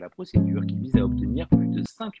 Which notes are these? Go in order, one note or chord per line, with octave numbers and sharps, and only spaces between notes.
G#2 F3 G#3 C#4
C#2 B2 G#3 B3
A#2 F3 A#3 C#4